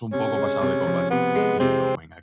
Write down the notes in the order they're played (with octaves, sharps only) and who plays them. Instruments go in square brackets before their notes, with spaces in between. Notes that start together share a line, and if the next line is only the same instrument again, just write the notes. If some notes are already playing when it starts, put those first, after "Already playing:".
[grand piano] C3 [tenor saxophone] C#4
[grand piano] G#3
C3
F3
[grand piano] C3 [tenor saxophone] B3
[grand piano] G#3
[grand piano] C3 [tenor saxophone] C4